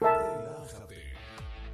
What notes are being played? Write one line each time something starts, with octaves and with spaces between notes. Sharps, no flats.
A4 A#4 E5 A5